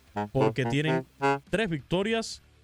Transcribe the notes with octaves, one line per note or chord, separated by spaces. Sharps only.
G#2
A2
A#2
C3
C#3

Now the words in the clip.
porque tienen tres victorias